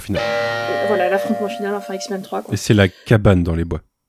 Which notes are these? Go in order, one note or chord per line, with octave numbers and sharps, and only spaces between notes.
D5 F5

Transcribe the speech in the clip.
final. euh, voilà l'affrontement final, enfin X-Men 3 quoi. Et c'est la cabane dans les bois.